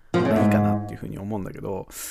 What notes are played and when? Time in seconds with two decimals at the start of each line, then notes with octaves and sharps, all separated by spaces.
0.14 F3
0.20 B2
0.25 C#3
0.31 A3
0.36 G#2